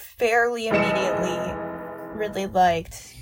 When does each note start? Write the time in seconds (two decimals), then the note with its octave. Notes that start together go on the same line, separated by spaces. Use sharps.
0.71 F1 E3 G#3 D#5 C#7 E7